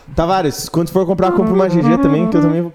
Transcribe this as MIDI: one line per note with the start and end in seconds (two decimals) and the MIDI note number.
1.23 1.38 65
1.39 1.49 57
1.53 1.63 67
1.65 1.81 53
1.83 1.92 58
1.97 2.13 61
2.17 2.32 57
2.33 2.49 62